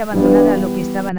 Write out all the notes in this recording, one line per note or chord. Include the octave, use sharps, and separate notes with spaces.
G2 E3 G3 B3